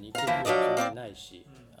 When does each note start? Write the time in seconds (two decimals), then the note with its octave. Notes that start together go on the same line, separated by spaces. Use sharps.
0.15 F5 A#5
0.27 E3 F3 A#3 E4
0.45 F3 F#3 D4 D5 D#5
0.77 A#3 C4 C#5 D5